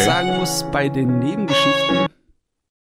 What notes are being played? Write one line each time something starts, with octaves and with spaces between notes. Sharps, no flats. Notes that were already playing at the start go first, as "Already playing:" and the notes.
Already playing: C#3 F#5
E3 C#4
C#3
E3 C#4
C#3 C#5
E3 C#4